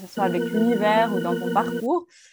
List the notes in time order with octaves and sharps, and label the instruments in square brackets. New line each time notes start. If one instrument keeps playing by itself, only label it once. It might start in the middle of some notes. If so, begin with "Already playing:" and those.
[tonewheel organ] F3 A#3 B3 A#4 F#6